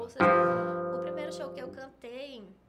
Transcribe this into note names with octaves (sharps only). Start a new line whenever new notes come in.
G2 F3